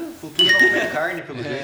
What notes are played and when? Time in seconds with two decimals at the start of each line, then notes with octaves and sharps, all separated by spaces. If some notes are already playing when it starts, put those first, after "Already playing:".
0.39 F#7
0.49 A#6
0.60 A#6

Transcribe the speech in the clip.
comer... Futuro é não comer carne, pelo jeito.